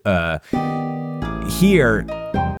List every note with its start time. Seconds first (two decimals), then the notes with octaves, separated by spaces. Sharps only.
0.53 D#3 B3 G4 D5 D#5
1.22 A1 G#4 D6
2.08 A#4 D#5
2.34 E2 C3 G3 C5 G5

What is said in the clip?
Uh, here,